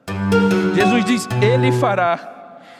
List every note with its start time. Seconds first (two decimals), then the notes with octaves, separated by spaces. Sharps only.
0.08 G2
0.32 A#4
0.51 F#3
0.80 F#4
1.30 B2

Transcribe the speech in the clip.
Jesus diz: Ele fará